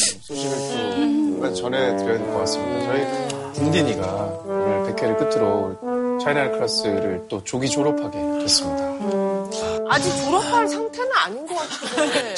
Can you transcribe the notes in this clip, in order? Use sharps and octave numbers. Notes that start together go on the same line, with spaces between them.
C#3
F#2
G2
A2
B2
C#3
D3
E3
G3
A3
B3
A3
A3
D4
D4
C#4
G3
A3
C#4
D4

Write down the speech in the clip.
소식을 또 뭔가 전해드려야 될 것 같습니다. 저희 딘딘이가 오늘 백회를 끝으로 차이나는 클라스를 또 조기 졸업하게 됐습니다. 아직 졸업할 상태는 아닌 것 같은데.